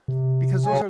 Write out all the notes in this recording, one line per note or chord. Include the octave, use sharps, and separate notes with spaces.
C3
C#3 F#3 G#5